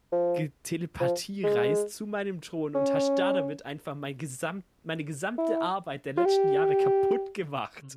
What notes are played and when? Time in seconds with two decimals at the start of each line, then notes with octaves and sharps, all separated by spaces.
0.12 F3
1.00 F3
1.43 G#3
2.75 C#4
5.38 E4
6.17 F4
6.25 G4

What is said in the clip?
Telepathie reist zu meinem Thron und hast da damit einfach mein gesamt, meine gesamte Arbeit der letzten Jahre kaputt gemacht.